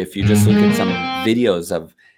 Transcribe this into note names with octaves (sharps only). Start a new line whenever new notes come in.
G#2
G#3
A#3
C4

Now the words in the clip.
If you just look at some videos of